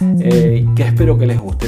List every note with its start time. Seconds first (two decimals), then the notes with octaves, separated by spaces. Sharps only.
0.01 F#3
0.14 F3
0.25 F3
0.37 E3
0.49 A#2
0.56 B2
0.63 A#2